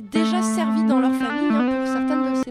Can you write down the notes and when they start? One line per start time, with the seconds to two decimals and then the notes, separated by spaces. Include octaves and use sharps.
0.15 A3
0.92 C4
1.20 C4
1.30 D4
1.50 A3
1.60 B3
1.68 C4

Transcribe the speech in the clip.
déjà servi dans leur famille hein, pour certaines de ses